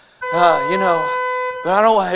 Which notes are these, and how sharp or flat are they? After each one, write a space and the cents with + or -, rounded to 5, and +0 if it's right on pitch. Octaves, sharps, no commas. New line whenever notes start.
B4 +30